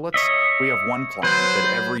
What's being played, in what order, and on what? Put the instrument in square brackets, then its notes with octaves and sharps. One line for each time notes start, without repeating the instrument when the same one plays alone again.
[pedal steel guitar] C#5 D#5 E5
[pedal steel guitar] F#3 B4 [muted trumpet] C5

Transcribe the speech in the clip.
let's we have one client that every